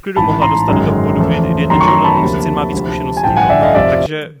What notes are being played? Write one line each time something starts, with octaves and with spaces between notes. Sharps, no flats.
A1 G#2 E3 A5 B5
A#5 C6
G#1 F#2 D#3 G#3
E2 C#3 F3 A3
F#2 D#3 F#3 A3 A#5 C6
C#6
A#5 C6
A5 B5
D2 C3 F3 A#3
D2 C3 F3
G#5
A1 G2 D3 F3 G5 A5
F#5 G#5
D5 E5
D#5 F5
F1 F2 C3 F3 D5 E5